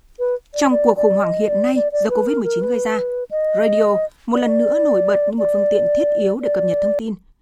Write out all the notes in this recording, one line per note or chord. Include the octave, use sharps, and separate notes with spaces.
B4
D5
D5
D5
D#5
D5
D5
D5
B4
A#4
A#4
B4
D#5
D5
D#5
D5
D5
D5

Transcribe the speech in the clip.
Trong cuộc khủng hoảng hiện nay do COVID-19 gây ra, radio một lần nữa nổi bật như một phương tiện thiết yếu để cập nhật thông tin.